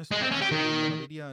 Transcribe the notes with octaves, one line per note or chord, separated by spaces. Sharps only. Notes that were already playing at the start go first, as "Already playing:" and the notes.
G#3
C4
C#4
G4
D#3